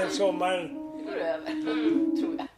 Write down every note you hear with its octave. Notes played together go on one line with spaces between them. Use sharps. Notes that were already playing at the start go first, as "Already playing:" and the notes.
D#4
C#4
D#4
C#4
D#4
D#4
D#4
D#4
E4
C#4
D#4
C#4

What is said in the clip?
den sommaren. Det går över, tror jag.